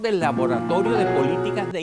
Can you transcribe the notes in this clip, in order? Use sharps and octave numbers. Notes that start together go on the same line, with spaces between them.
A#2
F3
A#2 F4
F3 F4
B2 A#4
F#4
F#3
G#4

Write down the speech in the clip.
del Laboratorio de Políticas de